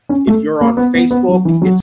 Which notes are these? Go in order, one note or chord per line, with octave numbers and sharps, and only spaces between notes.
C#4
A3
A#3
B3
B3
B3
F#3
E3
F#3